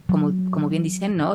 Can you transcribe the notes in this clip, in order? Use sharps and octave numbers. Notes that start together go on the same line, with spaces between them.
F#3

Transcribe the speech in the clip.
Como, como bien dicen, ¿no?